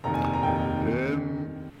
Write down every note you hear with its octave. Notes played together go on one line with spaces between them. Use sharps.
F1 D#2 D#3 A#5
G#5
A#5
F1 D#2 D#3 G5
D#3